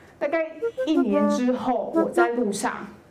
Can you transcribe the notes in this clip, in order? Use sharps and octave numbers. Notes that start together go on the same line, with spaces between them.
A#4
C5
F4
D4
E4
F4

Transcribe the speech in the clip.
大概一年之后，我在路上